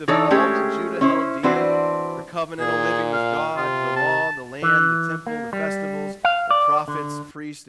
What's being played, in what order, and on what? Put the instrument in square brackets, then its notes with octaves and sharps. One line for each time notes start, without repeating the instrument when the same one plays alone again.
[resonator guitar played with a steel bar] E3 D4 D#4 A4 C#5 D#5
G#3 A3 C#4 G4 G#4
C#4 E4 C5
E3 C4 D4 F#4 B4 C5
[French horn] A#2 [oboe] G#4
[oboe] F5
[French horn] C3 [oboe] F4
[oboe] A5
[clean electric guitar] E3
A#3
G3
F5
D5
D3